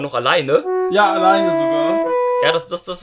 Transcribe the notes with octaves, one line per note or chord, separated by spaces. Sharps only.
F#4
E4
B4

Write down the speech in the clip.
noch alleine. Ja, alleine sogar. Ja, das, das, das